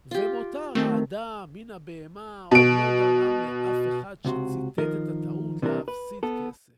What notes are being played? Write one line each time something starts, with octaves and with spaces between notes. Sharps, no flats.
F4 G4
D#3 A3 C4 A5
B2 D7
C#2 C3 F#4 C6
D#3 F3 A#4
C3 E3 G3 D4 A#4
B4
B3 A4